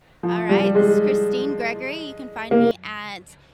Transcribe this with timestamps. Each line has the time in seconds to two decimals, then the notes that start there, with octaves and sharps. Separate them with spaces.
0.23 F3
0.49 G3
0.75 G#3
2.51 A#3